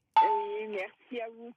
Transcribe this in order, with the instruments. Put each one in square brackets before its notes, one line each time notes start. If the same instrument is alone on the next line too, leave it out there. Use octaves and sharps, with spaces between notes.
[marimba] A5